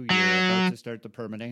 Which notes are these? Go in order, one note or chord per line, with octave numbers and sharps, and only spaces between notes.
F#3